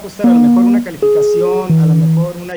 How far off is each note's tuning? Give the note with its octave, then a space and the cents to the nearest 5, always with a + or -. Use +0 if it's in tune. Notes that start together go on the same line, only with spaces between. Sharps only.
A#3 +40
G#4 +10
E3 -35